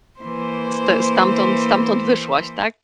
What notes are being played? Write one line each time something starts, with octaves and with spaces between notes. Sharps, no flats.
E3 A#3 C5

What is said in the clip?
tak. stamtąd, stamtąd wyszłaś, tak?